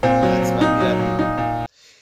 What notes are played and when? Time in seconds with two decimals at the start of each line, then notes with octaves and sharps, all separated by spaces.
0.03 A#2 C4
0.23 F#3
0.42 A#2
0.61 A#2 D#4
0.80 F#3
0.99 A#2
1.19 A#2 D#4
1.38 A#2